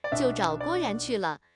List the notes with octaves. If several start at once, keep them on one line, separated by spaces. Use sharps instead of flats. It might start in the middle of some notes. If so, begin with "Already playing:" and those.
D5
B1 B2 B3 D4 E5
D5